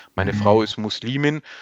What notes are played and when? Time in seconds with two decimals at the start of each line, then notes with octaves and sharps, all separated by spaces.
0.18 F#2
0.25 C#3
0.32 G#2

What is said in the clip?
Meine Frau ist Muslimin.